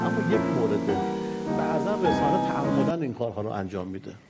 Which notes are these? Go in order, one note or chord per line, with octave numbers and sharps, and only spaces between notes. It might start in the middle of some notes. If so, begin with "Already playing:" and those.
Already playing: A#2 F3 A3 C4
F3 A#3 C#4 E4
E3 G3 A#3 F#5
D3 G3 A#3 D#4
C3 E3 G3 B3 D#4 G#5
E3 G#3 C#4